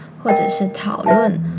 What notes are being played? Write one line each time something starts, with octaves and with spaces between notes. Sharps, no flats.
A#4 D#5 G5
B4 E5 A5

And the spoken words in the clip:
或者是讨论，